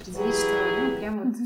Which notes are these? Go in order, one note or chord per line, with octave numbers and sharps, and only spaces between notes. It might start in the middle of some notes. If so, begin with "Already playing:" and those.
E3 F#3 G4 G#4 B4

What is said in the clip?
определить, что ну прям вот mm-hmm.